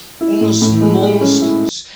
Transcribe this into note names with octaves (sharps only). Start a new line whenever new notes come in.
E4
A2
A2
G#3
G#3
C#4
E4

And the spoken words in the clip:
unos monstruos.